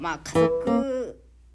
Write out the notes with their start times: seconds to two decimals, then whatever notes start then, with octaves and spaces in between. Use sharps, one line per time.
0.35 E3
0.67 A#3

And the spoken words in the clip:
まあ家族、